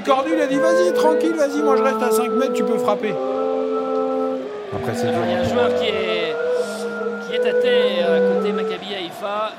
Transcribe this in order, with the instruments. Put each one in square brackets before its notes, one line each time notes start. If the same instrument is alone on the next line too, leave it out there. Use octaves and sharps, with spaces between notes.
[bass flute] C5
B4
C5
[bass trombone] A3 [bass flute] C5
[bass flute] B4
A#4
[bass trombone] A3 [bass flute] A4
[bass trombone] B3
[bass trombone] C4 [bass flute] A4
[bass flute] G4
G#4
A4
[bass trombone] C4
[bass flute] G4
G#4
G4
[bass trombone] A#3
[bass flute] B4
C5
B4
[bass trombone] A3 [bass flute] A4
[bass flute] A4
A#4
B4
[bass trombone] G#3 [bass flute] A#4
[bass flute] A#4
A4
A#4
[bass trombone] A3 [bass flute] B4
[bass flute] B4
[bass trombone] G#3 [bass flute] B4
[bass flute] C5
[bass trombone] G3 [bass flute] B4
[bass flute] A4
G#4
A4